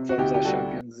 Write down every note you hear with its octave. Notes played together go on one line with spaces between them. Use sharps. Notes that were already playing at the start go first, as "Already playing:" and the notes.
Already playing: C3 C4
F#4
D2 D#4 G4
G4
G3 F#4 A4